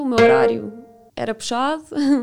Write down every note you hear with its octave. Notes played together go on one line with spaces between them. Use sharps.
A#3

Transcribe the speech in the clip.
O meu horário era puxado,